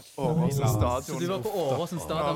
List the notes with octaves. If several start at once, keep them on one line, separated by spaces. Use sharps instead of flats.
D#3
E3
C#3
C#3
B2
G#2
E2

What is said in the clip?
Åråsen stadion. Så du var på Åråsen stadion?